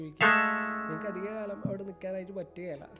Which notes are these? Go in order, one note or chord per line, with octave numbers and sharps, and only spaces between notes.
G#3 A3 A4 E5 F5